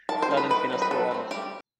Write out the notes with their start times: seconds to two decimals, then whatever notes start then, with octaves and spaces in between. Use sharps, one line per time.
0.09 D#3 A5
0.22 C5
0.30 A3 D#4
0.37 B4
0.50 D#3 B4
0.70 F#3 C4 D#4
0.82 B4
0.91 F#3 A4
1.11 A3 C4
1.31 G3 G4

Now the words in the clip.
lär det inte finnas två av oss.